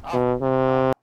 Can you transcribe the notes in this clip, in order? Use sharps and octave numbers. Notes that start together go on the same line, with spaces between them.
B2
C3